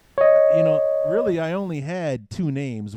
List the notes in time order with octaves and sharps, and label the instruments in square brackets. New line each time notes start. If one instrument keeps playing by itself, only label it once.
[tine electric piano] C#5 D#5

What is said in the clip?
uh, you know, really, I only had two names.